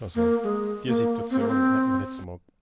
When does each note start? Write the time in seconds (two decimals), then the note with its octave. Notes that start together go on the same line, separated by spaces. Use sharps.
0.15 A#3
0.43 G#3
0.87 A#3
1.30 C4
1.39 A#3
1.48 C4